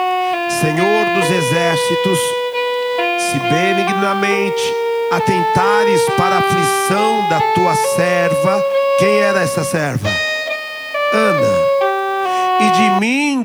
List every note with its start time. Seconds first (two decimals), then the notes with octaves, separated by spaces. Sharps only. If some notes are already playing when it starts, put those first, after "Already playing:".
Already playing: F#4
0.33 F4
0.77 F4
1.22 B4
2.54 B4
2.99 F4
3.42 F4
3.87 G4
4.31 A#4
5.19 A4
5.63 A#4
6.07 G4
6.96 G#4
7.40 A4
7.84 C#5
8.73 C#5
10.05 D#5
10.49 D#5
10.94 D5
11.38 C#5
11.81 G4
12.25 F#4